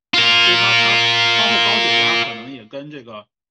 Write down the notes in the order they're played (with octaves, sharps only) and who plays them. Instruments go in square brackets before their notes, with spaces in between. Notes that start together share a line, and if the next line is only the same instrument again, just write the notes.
[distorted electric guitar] F4 A#4